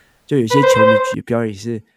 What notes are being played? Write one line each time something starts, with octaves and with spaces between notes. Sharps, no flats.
B4
C5
C5
C5